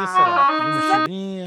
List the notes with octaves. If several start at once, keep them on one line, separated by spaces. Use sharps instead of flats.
F#4
F4
C#4
D#4
D#4